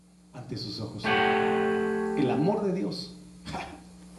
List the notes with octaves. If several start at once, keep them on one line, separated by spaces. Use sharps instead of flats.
A3 G4 C#5 F#5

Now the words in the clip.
ante sus ojos. El amor de Dios